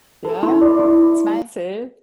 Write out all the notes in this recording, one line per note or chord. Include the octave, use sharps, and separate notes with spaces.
A4
E4
D5
E4